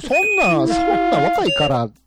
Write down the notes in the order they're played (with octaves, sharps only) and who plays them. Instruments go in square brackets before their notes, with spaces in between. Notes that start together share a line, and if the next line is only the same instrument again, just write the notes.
[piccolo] D#7
[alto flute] E4
[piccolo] F5
[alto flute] C#5 [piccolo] F7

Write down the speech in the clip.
そんな、そんな若いから